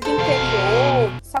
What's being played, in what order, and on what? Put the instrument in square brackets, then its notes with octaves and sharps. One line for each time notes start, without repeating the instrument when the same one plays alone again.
[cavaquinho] A4 C5
[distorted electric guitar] B2 F5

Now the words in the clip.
do interior. Só